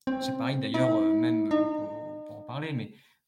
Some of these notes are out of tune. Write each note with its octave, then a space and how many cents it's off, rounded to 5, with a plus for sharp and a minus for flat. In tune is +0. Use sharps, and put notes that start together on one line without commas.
C4 +10
E4 -45
D#4 -35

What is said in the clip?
c'est pareil d'ailleurs, même on peut, on peut, en parler, mais